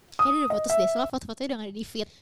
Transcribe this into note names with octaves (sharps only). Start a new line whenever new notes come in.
D#6
D#5
E5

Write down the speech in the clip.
kayak dia udah putus deh. Soalnya foto-fotonya udah gak ada di feed.